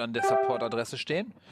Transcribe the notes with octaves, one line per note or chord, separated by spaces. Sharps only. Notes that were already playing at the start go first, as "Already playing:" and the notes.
G4 E5 G5